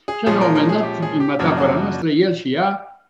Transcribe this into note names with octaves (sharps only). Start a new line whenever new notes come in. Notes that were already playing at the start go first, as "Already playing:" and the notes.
G#4
A#2 F3 G#3 C#4 G#4
A#4
A#4
G#4
G4
G#4
G4
F#2 C#3 F3 A#3 D4 F#4
F#4
F#4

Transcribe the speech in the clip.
Și la un moment dat, în metafora noastră, el și ea